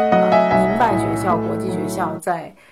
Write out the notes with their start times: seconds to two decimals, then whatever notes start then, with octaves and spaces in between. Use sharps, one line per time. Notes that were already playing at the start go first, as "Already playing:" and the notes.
Already playing: A3 D#5 F#5
0.12 F#3 D#5 F#5
0.32 E5 G#5
0.51 B1 E5 G#5
0.90 A2
1.30 A3
1.69 F#3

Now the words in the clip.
呃民办学校、国际学校在